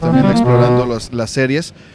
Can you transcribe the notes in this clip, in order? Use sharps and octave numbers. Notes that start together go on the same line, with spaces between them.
E3
C4
G3
A#3
B2